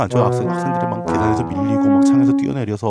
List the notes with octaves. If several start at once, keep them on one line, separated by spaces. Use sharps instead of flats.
B2
F3
E2
C#4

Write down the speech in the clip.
났죠. 학생, 학생들이 막 계단에서 밀리고 막 창에서 뛰어내려서